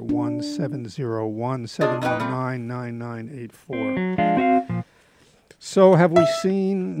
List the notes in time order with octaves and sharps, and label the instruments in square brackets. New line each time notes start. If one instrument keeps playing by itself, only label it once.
[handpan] D4
[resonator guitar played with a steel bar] D4 F4 G#4 D5 D#5
F2 D#4 F4 B4 G5
G3 A3 C4
[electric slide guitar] C4
F#3
F3 G#3 D4 F4
C4 F#4 E5 F5
A#2 F3
[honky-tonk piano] E5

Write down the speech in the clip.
1701 719 9984. So, have we seen?